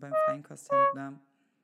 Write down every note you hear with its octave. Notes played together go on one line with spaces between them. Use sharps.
D#5
C#5